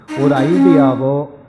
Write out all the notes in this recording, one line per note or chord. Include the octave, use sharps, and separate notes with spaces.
D#4
C#4
D#4
C#4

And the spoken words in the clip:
ஒரு ஐடியாவோ